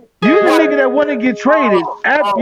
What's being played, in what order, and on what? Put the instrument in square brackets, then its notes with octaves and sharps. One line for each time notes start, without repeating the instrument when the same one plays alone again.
[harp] G#4 D#5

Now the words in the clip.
you the nigga that want to get traded. Oh, Af- oh.